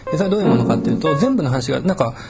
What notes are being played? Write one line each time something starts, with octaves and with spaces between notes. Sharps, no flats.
C5
F3 F#3 A3 A#3 C#4
C#5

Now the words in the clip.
でそれはどういうものかっていうと全部の話がなんか